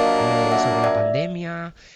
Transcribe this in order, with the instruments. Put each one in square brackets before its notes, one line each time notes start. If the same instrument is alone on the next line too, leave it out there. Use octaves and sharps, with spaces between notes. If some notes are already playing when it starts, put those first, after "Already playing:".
Already playing: [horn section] A#2 F#3 A#3 D4 [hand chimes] D#5 F5
[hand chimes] E5 F#5
D5 E5